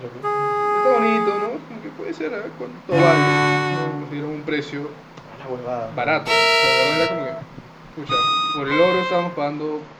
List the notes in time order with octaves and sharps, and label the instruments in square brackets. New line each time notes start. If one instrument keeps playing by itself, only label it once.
[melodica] G#4
[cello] D3 F#4
[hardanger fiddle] A#4 E5
[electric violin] D#6
C5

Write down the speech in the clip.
loco. está bonito, ¿no? Como que puede ser, ¿eh? ¿cuánto vale? ¿No? Y nos dieron un precio La huevada. barato, o sea, de verdad era como que, escucha, por el oro estábamos pagando